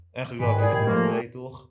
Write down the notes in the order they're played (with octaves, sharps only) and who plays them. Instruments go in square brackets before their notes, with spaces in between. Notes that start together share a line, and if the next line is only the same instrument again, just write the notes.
[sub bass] G#2 [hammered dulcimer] C3 D#3 G#3 [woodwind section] B4 [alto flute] G#5
[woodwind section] E4 G#4 [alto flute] D5
[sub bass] A2 [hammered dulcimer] A#3 [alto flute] G5
[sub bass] F3 [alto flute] A3 [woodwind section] A#3 [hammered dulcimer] F4 C#5
[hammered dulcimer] G4 G#4 E5